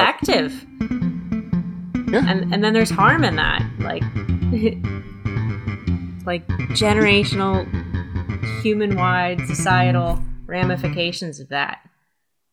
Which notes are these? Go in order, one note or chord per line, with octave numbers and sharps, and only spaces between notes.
D4
C4
A3
B3
F3
A3
F3
B3
A3
F3
F3
E3
D3
C3
B2
G2
A2
G2
A2
G2
F2
F2
G2
G2
A2
G2
G2
F2
F2
B2
A2
G2
F2
G2
B2
A2
F2
E2
F2
F2
G2
A2
A2
B2
C3
D3
E3
B2
C3
D3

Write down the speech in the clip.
effective. Yeah. And and then there's harm in that. Like like generational human wide societal ramifications of that.